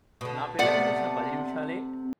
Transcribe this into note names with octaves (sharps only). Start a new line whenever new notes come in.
B2 D3
C3 A3 B3 D5 F#5